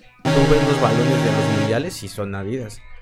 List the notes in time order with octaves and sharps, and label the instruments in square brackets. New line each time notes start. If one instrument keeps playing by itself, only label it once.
[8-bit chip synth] C3 D#3 C#4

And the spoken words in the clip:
tú ves los balones de los mundiales y son Adidas.